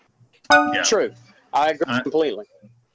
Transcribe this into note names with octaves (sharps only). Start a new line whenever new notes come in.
D4 F#5 D#6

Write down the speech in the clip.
Yeah. true. I agree I- completely.